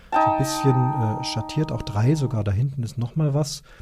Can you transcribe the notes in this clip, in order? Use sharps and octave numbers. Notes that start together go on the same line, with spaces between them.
D#4 G5 A5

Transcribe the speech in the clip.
so ein bisschen äh, schattiert, auch drei sogar. Da hinten ist noch mal was.